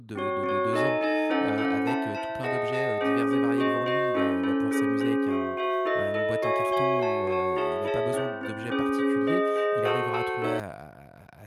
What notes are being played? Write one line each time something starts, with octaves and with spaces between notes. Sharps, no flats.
C4 F#4 C#5
C4 F#4 C#5
D#4 A4 D#5 G#5
D#4 A4 D#5 G#5
C#4 E4 A4 C5 F#5
C#4 E4 A4 C5 F#5
E4 C5 E5 A5
E4 C5 E5 A5
G#4 D#5 F#5 A5
G#4 D#5 F#5 A5
C#4 G#4 C5
C#4 G#4 C5
F#4 C5 D#5
F#4 C5 D#5
C#4 E4 A4 C5
C#4 E4 A4 C5
C#4 G#4 C5
C#4 G#4 C5
F#4 C5 E5
F#4 C5 E5
E4 A4 D#5
E4 A4 D#5
F#4 C#5 E5 G#5
F#4 C#5 E5 G#5
F#4 C#5 F#5 A5
F#4 C#5 F#5 A5
E4 G#4 C#5 E5 A5
E4 G#4 C#5 E5 A5
C4 E4 C5
C4 E4 C5
C#4 G#4 C5
C#4 G#4 C5
G#4 C5 D#5
G#4 C5 D#5
F#4 A4 C5 F#5 A5
F#4 A4 C5 F#5 A5
D#4 A4 C#5 E5